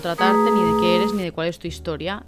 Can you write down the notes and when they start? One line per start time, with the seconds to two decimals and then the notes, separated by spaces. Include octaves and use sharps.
0.18 A3 G#4 B4 A#5 D#6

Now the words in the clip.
tratarte, ni de qué eres, ni de cuál es tu historia.